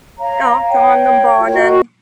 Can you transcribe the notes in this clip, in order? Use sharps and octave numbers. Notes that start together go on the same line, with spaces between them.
C#5 F5 A#5
C#5 G5
F4
F#4 D#5 A#5 C#6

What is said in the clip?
ja, tar hand om barnen.